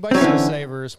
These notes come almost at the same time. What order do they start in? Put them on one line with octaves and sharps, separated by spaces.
C4 F#3 C#4 E3 D3